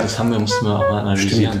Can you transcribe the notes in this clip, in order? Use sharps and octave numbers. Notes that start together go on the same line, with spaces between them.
B4
C#5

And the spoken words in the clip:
Das haben wir, mussten wir auch mal analysieren, Stimmt.